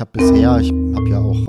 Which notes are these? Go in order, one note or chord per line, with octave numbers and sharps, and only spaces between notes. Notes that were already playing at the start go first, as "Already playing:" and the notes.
D#2 C4 A#4
A2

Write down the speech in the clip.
habe bisher, ich habe ja auch